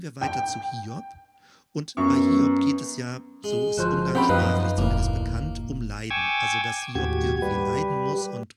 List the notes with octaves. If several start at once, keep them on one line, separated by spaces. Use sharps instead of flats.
G5
F#2 B3 C#4 C#6
G#3
G1 F3 F#4 C5
C4 C#4 D#4 G4 A4 F#5 G5 B5
F#2 F3 D#4 B4 D#5 F5
F1 D2 A2 A#3
G5 G#5 C#6 D6 E6 G#6
D#2 A2 F#4 G4 G#6
G3 G4 B4